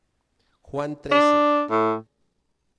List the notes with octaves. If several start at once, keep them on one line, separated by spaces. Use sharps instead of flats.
D4
A2